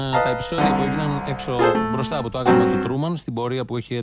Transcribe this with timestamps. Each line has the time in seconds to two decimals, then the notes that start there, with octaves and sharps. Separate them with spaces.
0.13 B4 D#5 F5 A5 A#5
0.58 C2 D3
1.59 F4 G#4 A4 C5
1.75 A3
2.46 G2 F#3 C4 F#4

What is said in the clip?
τα επεισόδια που έγιναν έξω μπροστά από το άγαλμα του Τρούμαν, στην πορεία που είχε